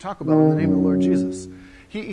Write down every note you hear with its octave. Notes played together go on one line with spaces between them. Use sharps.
D#3
F#2